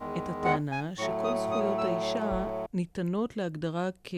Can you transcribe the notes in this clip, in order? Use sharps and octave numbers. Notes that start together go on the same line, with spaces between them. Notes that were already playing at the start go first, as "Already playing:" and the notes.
Already playing: E2 D#3 G#3
F#5
G#5
A2 F#3 A3 C#6
D#6
D#6
E6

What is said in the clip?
את הטענה שכל זכויות האישה ניתנות להגדרה